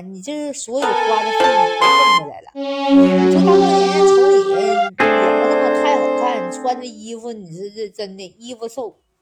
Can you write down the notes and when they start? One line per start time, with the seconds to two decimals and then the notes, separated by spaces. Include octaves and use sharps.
0.82 B3 A4 A#4 G#5
1.40 F3 A5
1.82 C#3 B3 C6
2.54 C#4
2.91 F#3
3.33 G4
4.51 F5
5.00 A3 C4 D4 G#4 A4 C5 D5